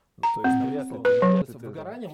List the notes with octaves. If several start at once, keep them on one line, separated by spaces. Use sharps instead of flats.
A#5
C4
B4
F#3